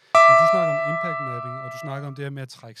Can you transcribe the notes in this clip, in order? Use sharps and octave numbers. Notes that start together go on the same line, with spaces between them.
E5 D6